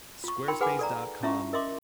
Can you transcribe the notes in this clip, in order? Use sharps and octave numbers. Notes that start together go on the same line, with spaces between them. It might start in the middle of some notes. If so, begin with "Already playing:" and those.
F4 C#6
D#4 A#4 G5 B5 C6
G#4 B4 F#5 G#5 B5 D6
A4 D5 A#5
C#4 E4 F4 E5 A#5 C#6
A#4 D#5 E5 C6 D6